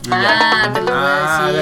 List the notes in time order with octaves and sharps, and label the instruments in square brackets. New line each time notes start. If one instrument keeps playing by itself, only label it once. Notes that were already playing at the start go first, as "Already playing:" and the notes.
[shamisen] F#4
D#4
D#4
F#3
G#3
A3
B3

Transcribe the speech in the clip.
Ah, ya. te los voy a Ah, decir.